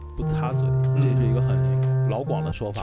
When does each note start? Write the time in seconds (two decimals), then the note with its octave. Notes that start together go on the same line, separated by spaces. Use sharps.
0.21 D#3
0.51 C3
2.26 D#3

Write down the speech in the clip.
不擦嘴”，嗯这是一个很老广的说法。